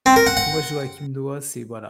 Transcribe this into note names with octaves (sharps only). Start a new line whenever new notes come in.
C4
A#4
F#5
F#5